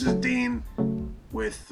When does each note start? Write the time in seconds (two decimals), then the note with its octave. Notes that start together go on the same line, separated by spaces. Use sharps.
0.06 C#3 F#3 A3
0.78 C#3 F#3 A3